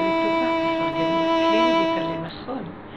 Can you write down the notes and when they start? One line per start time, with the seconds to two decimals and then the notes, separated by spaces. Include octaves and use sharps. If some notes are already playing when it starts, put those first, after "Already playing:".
Already playing: E4
0.96 E4